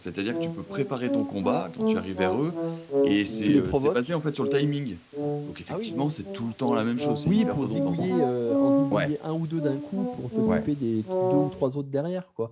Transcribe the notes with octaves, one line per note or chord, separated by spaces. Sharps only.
E3
G3
C#4
B3
A3
F#3
E3
C#3
A2
C#3
D3
E3
G3
C#3
D3
B3
C#4
B3
C#4
D4
B3
A3
F#3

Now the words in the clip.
C'est-à-dire que tu peux préparer ton combat quand tu arrives vers eux, et c'est euh, basé, en fait, sur le timing. Ouais. Donc, Ah oui. effectivement, c'est tout le temps la même chose. Oui, pour zigouiller, euh, en zigouiller un ou deux d'un coup pour t'occuper des deux ou trois autres derrière, quoi.